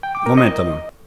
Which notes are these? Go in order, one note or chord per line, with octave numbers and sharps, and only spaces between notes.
G5
D6
A#4
D#5